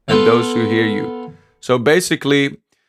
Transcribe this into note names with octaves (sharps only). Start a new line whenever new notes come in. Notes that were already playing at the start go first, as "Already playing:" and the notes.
B3 F4 A4 F5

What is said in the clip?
and those who hear you. So basically,